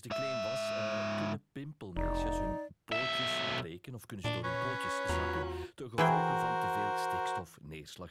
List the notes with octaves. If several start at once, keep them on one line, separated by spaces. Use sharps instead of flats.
G#2 E5
F1 D#4 D5
B1 E5
A#2 D4
C#4 B4 C#5
E2 F4 F#4 A#5
E3 F#4 G#4 A#4 C5 G5